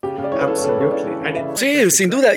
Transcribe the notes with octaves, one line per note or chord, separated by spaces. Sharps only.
C#3 G4
C#3
D5
E3 C#5
B4
E3 A4
C#5
C#3 A4
B4
C#3 C#5
E3 D5
E3
C#3
C#3 E5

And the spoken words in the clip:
Sí, sin duda.